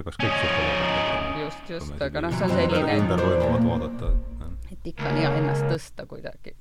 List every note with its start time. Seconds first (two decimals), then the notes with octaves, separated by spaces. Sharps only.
0.20 C#4 D#4
2.31 C3 E3 F#3
2.48 F#3 C4 D#4
2.75 D#4 G4
2.99 F3 F#3
3.17 D4 C5 D5
3.40 F#2 A#2 A#3
4.99 C#2 A#3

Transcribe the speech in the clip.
me peaks kõik psühholoogiat õppima. just, just, aga noh, see on selline ümber, ümber toimuvat vaadata. et ikka on hea ennast tõsta kuidagi